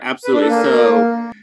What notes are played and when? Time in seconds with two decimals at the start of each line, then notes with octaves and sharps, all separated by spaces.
0.25 B4
0.33 D4
0.41 A4
0.49 A#3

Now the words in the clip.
absolutely. So,